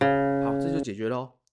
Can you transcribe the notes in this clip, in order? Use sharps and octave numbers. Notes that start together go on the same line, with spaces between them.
C#3